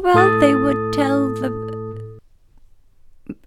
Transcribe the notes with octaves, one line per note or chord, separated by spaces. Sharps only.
A2 A4 D#6 A6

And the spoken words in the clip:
well, they would tell the